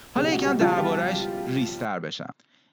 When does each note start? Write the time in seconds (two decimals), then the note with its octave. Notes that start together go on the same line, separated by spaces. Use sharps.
0.16 C#2 B2 F#3 G#4
0.23 G4
0.32 F#4
0.42 G3 G4
0.61 F3 F4
0.77 G3 G4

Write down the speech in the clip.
حالا یکم دربارهش ریستر بشم.